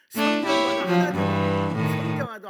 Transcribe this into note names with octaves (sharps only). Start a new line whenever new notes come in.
A3 D4
E4 G4 C#5
F3 F#3
G2 E3
A2 D#3